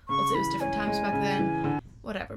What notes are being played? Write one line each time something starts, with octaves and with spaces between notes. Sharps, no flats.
C#3 C#6
E3 B5
C#4 G#5
G#3
C#3
E3
D3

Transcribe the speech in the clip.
Also, it was different times back then. Whatever.